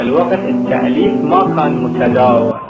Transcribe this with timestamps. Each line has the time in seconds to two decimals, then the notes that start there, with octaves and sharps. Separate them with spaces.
0.17 B2
0.32 G3 B3
0.49 B2
0.65 G3 B3
0.81 B2
0.97 A3 C#4 G4
1.13 B2
1.30 A3 C#4 G4
1.46 E3
1.62 B3 F#4
1.78 E3
1.95 B3 F#4
2.11 A2
2.27 G3 B3 D4